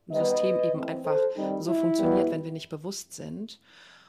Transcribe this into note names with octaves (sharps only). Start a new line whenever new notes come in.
D#3 G3 B3 B4 D#5
E3 A3 C4
A4 C5
D#3 G3 C4 D#4
E4
B2 G3 B3